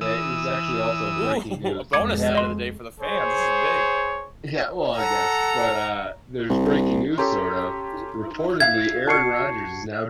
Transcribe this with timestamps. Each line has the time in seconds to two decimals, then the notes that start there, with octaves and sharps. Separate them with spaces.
0.01 E3 D#6 E6
1.93 F2 G#3 D6 G#6 C#7
2.35 D#5 C6
3.00 G#4 C5 C#5
4.96 A4 F#5 A#5
6.50 C2
7.18 C#4 G4 A4 A#5 C6
8.60 E5 F5 G#6
9.07 F#4 A5 C#6 C7 C#7